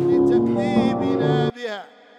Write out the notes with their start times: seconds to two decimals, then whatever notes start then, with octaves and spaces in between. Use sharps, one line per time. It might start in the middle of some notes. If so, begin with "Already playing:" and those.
Already playing: G#2 C#3 F3
0.12 C#2
0.34 A#2
0.55 G3
0.76 A#1
0.98 F#2
1.20 D3